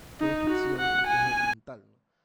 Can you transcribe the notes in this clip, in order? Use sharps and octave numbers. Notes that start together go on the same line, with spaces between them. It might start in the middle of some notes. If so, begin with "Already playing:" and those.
D#4
F#4
F#5
G#5